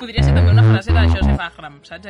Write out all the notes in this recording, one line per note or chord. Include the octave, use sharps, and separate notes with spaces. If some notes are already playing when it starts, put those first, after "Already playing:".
C#2
F2
A2
E2
C#2